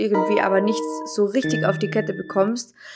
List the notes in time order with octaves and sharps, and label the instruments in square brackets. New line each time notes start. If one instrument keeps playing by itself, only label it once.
[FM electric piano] D#4 A#4 B5
D#3 A6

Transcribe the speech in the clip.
irgendwie aber nichts so richtig auf die Kette bekommst,